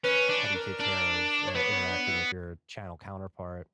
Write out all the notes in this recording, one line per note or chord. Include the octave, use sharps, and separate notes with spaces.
C#4 B4
D4
A#4
D4
C#5
B3 B4
C#5
D4
E4